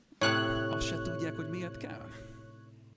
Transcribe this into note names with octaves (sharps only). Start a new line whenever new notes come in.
A2 C3 C#5 F#6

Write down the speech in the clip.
azt se tudják, hogy miért kell.